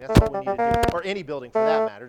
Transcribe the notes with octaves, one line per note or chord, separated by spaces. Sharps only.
A3
A3
G3
G3
A#3
A3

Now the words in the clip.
That's all we need to do. Or any building for that matter.